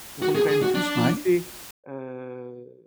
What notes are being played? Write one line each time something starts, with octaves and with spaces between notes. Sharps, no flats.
F#4
G#4
G#4
F#4
D4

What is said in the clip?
Donc on est quand même plus Ouais. Heu,